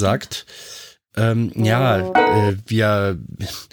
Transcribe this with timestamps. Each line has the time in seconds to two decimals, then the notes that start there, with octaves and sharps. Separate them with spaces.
1.60 F#3
2.15 D#4 A4 B4 F#5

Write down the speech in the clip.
sagt, ähm, ja, äh, wir,